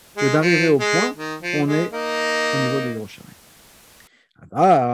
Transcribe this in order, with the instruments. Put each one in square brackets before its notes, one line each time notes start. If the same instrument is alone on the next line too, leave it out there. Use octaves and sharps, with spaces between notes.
[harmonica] G#3
F3
G#3
D#3
F3
G#3
A#3 D#4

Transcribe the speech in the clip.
ou d'arriver au point où on est au niveau de Yerushalayim.